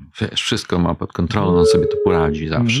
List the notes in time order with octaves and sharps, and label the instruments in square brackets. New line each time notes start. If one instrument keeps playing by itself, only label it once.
[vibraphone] A4
A4
C#5
G#4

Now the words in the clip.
wiesz, wszystko ma pod kontrolą, on sobie to poradzi zawsze.